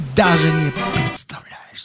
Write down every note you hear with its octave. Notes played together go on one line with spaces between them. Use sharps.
F#4 G4 B4
F#3 A#3
B3 E4